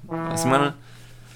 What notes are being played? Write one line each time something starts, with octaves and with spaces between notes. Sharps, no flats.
E3